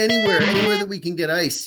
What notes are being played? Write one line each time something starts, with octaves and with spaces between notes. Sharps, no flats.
E5
A4
G3 G#3
G3 D#4
G#4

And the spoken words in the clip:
anywhere, anywhere that we can get ice.